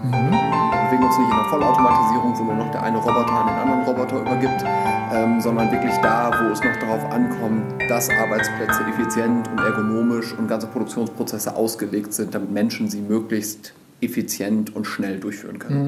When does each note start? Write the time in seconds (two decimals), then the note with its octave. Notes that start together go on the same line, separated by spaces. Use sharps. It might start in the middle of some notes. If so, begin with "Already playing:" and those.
Already playing: A2
0.13 C3 G5
0.32 G5 A#5
0.42 A3
0.52 A5 C6
0.72 C3 F5 A5
1.02 G3 A5 C6
1.31 G3 A#5 D6
1.60 D3 A5 C6
1.78 D6
1.89 A2 A5 C6
2.19 A3
2.50 D3
2.79 A3
3.08 A#2 A#5 D6
3.27 A5 C6
3.37 A3
3.47 F5 A5
3.67 A3 F5
3.96 A2
4.26 C3 G5
4.46 G5
4.56 G3
4.65 F5 A5
4.85 A2 G5
5.15 A3 F5
5.44 C3
5.59 G5
5.73 G3 F5
5.88 F5 A5
6.03 D3 D#6 G6
6.32 A3 D#6 G6
6.62 A3 A6 C7
6.92 D3
7.22 G3
7.51 C3
7.80 C3 A#6 D7
8.09 A3 A6 C7
8.39 A2 G6 A#6
8.69 A3 D#6 G6
8.99 A3
9.28 A2
9.57 C3 D6 F6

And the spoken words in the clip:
Mhm. Ähm, wir bewegen uns nicht in einer Vollautomatisierung, wo nur noch der eine Roboter an den anderen Roboter übergibt, ähm, sondern wirklich da, wo es noch darauf ankommt, dass Arbeitsplätze effizient und ergonomisch und ganze Produktionsprozesse ausgelegt sind, damit Menschen sie möglichst effizient und schnell durchführen können.